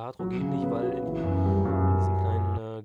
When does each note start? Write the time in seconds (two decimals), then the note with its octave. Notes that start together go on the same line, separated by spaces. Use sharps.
0.19 F#3
0.41 C#3
0.62 B3
0.83 F#4
1.03 E3
1.23 F#2
1.45 G3
1.65 F#2